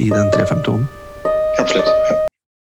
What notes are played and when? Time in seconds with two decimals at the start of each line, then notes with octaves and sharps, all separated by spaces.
0.11 D#5
0.33 D5
1.25 D#5
1.70 D#5
1.79 D5
1.87 D#5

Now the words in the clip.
i den 3-5-2-en? Absolutt. Ja.